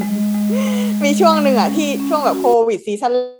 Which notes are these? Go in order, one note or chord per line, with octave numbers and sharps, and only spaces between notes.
G#3
G#3
G#3
G#3
G#3
C#4
C#4
F#4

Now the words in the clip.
มีช่วงหนึ่งอะที่ช่วงแบบโควิด season